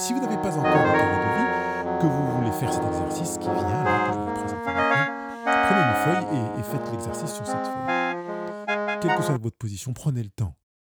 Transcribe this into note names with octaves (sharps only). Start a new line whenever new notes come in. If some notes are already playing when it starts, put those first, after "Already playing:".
Already playing: F#3
D#3
F2 D#5
C#5
C5
A#4 C#5
F#3
F2
F#3
D#3
F2
G#2
F#3
G#2 G#4 C5
A#3
C#4 F5
D#5
C#5 F5
A#3
C#4 D#5 F#5
G#2
G#3
A#2
G#3
C4
F3 F5 G#5
G#3
G#3 F5 G#5
F5 G#5
F3 F#5 A#5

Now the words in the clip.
Si vous n'avez pas encore de cahier de vie, que vous voulez faire cet exercice qui vient là, que je vais vous présenter maintenant, prenez une feuille et, et faites l'exercice sur cette feuille. Quelle que soit votre position, prenez le temps